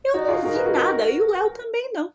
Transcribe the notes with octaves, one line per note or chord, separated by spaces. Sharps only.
D#4 F#4
F4 G#4
D#4 F#4 A#4
G#4 B4
F#4 A#4
F#4 A#4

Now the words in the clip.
Eu não vi nada. E o Léo também não.